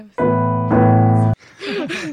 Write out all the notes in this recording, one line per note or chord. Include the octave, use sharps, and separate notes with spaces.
A2 E3 B3 E4 B4
A2 E3 B3 E4 B4